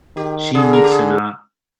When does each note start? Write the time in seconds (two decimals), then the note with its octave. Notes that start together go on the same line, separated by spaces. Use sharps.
0.16 D#3 G4
0.54 D3 G#4
0.73 A#4
0.84 G4
0.91 G#4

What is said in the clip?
親密な